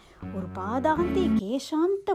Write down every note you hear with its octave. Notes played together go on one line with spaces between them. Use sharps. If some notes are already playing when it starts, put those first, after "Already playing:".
F#2
D#2 F#3 A3 C#4